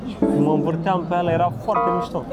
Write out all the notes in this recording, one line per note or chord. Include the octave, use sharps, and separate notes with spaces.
G3 G#3 C#4 D4 E4 A4
E3
A2 C3
A#4 F5 B5 C#6 D#6